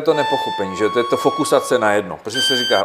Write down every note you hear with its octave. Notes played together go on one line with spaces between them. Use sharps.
A5
C#6
G6